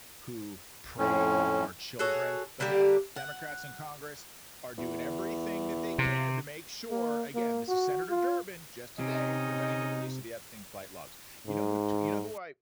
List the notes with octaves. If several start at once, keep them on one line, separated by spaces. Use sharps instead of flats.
F2 A2 C#4
F#4 G#4 A4 C#5
D3 G3 A#3 G4
F#5
E2
C3
A#3
A#3
F#4
F4
C3 C#4 D#4 D#5
G#2